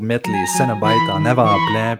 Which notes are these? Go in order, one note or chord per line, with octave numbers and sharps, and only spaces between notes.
F#3 A#5
G#5
A#5
F#3 G#5
E3 B5
D#3
E3 C#6
B5
A#5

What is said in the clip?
mettre les Cenobites en avant-plan,